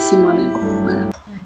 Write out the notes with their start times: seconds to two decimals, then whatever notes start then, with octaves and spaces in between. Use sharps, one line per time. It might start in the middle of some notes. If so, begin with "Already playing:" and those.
Already playing: E4 G4
0.20 A1
0.62 G2 F#3 A3 D4